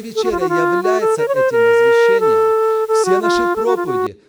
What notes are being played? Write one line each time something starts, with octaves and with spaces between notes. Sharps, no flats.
A4
F#4
F4
F#4
F4
F#4
A4
A#4
C#5
C5
A#4
A4
A4
F#4
F4
A4
F#4
F4
F#4